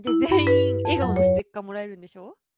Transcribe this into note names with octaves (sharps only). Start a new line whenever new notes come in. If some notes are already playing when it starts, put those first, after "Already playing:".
E4
G2
B4
F2
F#3
C#5